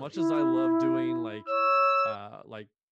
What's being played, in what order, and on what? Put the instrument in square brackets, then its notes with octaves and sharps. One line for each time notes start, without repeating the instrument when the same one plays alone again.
[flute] E4
[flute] C#5 [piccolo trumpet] E6